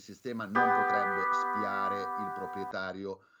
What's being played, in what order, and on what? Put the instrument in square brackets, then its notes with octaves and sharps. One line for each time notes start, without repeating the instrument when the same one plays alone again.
[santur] B3 G4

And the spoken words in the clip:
sistema non potrebbe spiare il proprietario